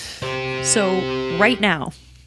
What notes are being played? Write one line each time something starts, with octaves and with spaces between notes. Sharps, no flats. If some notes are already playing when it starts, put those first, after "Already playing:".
G4 C5